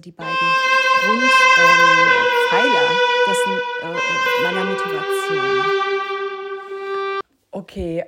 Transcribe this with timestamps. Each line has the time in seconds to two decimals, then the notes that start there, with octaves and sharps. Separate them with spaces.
0.24 C5
1.17 C5
2.10 B4
3.95 C5
4.26 B4
4.57 G4
6.73 G4